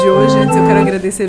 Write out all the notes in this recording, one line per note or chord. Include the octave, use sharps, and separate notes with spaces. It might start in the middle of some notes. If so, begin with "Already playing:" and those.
Already playing: C5 C6
D3 C4
E3 C4 A4 A5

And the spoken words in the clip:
de hoje. Antes eu quero agradecer